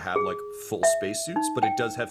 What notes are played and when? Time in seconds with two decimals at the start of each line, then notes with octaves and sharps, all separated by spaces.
0.16 G#4
0.83 E5
1.36 D#4
1.63 G5